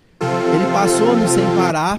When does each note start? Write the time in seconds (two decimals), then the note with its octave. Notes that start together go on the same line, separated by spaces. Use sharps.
0.21 C3 F3 C4 F4 A4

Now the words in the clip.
Ele passou no sem parar,